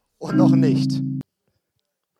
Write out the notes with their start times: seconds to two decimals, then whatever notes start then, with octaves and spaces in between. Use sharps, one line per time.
0.30 C#3 E3 G3 C4 D#4